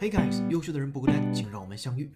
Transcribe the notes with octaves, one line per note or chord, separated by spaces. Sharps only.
A#2 G3 B3
B2 G3 B3 D4